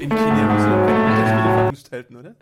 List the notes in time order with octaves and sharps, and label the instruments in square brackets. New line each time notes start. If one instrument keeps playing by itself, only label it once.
[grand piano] A3
G#2
G#2
F#3
A3
A2
A2
F#3